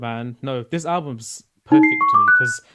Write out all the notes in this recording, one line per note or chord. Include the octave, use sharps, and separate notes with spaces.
D#4
C7
C#6
D6
F#6